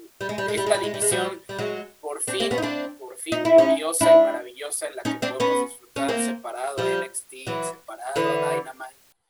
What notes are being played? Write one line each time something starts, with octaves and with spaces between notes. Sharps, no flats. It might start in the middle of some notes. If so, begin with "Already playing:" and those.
G3
G#3
G3
G#3
G3
G#3
G3
G#3
G3
G#3
F3 G3
G3
F#3 G#3
C4 D4
A#3 C4
B3 C#4
D#4
C4 D4
D#4
E4
C#4 D#4
D4 E4
C#4 D#4
C4 D4
B3 C#4
C#4
A#3 C4
F3 G3
E3 F#3
D3 E3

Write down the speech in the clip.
esta división por fin por fin gloriosa y maravillosa en la que podemos disfrutar separado a NXT, separado a Dynamite.